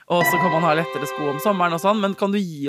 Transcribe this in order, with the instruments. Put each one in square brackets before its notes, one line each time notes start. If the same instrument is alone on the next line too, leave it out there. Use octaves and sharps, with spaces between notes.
[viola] G4 C5 [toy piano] F5 [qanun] B5